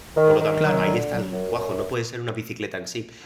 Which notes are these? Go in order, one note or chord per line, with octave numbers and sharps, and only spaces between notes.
D#3
D#3
F#3
D3
F#3
F#2
F#2